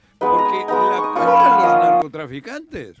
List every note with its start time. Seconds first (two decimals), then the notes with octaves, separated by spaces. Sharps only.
0.21 G#3 B3 D#4 B4
0.38 A#5
0.45 G#5
0.68 G#3 B3 D#4 A#5
0.80 A#5
0.98 C#6
1.04 D#6
1.16 F3 A#3 C#4 F4 C#6
1.27 B5
1.40 G#5
1.46 F5 F#5
1.63 F3 A#3 C#4 F4 D#5